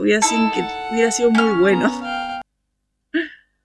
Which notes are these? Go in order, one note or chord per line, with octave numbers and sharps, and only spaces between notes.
D#4 E4 A4
F#5
C#4 F6
B3 A#5
F5 G5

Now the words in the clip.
Hubiera sido, hubiera sido muy bueno.